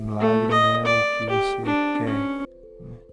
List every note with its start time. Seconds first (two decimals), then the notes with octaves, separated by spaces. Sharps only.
0.20 A3
0.51 D#5
0.86 D5
1.30 G4
1.65 D4
2.07 C#4